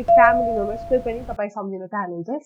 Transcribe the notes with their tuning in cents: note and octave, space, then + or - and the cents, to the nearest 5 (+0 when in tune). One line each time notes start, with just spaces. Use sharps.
F5 -45